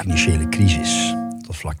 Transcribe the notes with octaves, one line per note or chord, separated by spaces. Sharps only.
A2 F3 A#3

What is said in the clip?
financiële crisis, tot vlak